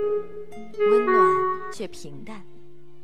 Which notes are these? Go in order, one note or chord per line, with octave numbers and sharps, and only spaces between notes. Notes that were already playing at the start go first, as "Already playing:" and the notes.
Already playing: G#4
G#4
F#4